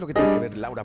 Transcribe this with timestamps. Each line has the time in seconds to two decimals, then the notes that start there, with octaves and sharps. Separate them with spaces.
0.16 G3 D4 G#4 D#5